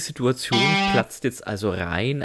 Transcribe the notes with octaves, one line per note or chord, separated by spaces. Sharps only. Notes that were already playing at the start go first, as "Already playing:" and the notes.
G3